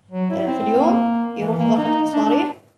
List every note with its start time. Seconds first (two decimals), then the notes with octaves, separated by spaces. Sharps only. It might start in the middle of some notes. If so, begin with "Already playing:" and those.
0.11 F#3
0.30 E4
0.47 C4
0.80 A#3
1.38 E3
1.59 A#3
1.78 D#4
2.13 D4
2.24 D4